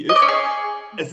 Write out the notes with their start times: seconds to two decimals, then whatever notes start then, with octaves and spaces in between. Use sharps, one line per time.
0.09 D#5
0.16 D5
0.22 C#4
0.28 G#4